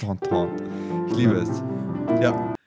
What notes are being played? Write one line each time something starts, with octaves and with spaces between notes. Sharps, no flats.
G4
F3 F4 A4
G2
G2
F3
A2
A2
C3
G3
F2
D4
A#2 E4
C2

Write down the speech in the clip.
Tante, Tante. Ich liebe Ja. es. Ja.